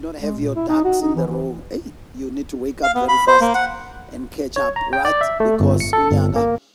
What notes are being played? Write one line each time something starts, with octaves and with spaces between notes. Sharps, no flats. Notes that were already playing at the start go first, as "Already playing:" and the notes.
G#3
A#2
E4
D#4
F#4
D#4
E3
E3
F5
B3
B5
C5
A#3
F#5
C#5
A#5
G5
D5
E5
A3
G1
C#7
A4
G1
A#3